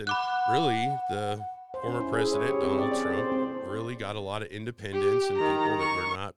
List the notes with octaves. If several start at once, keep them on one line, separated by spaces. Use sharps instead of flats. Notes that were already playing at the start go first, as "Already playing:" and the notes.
F#5 B5 D6 F#6
C5
C#4
E4
G#4
C#5
G4
C4
D5
D5
A4
C5
C4
G4
D#3 A#5
C#6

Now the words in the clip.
And really, the former president, Donald Trump, really got a lot of independents and people that were not